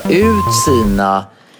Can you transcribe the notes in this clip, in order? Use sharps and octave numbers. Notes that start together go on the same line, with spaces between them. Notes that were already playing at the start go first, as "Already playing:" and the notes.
G3 B4
F2 C6
A#2
F#2
F1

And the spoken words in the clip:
ut sina